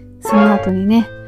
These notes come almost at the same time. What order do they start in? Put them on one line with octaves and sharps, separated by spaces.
A4 C#5 G#5 F5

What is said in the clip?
その後にね、